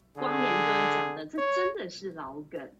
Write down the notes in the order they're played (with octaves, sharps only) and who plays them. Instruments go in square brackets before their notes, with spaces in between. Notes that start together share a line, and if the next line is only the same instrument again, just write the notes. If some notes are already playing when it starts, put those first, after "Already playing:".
[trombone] D3 [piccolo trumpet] G#4
[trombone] C#5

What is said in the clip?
光年哥讲的，这真的是老梗。